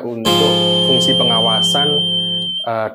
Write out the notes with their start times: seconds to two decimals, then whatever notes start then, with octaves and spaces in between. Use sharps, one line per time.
0.25 G#2 F3 G7